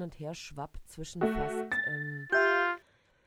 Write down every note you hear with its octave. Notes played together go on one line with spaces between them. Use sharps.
A3 F#4
A6
F4 G4 E5 F5 G6